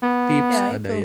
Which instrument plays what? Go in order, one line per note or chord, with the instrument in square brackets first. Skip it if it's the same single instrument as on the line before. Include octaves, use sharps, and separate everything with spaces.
[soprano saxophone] B3